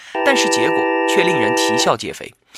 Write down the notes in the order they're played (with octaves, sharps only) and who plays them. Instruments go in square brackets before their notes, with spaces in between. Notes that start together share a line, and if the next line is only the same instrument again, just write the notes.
[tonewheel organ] E4 G4 B4 G5 A5 A#5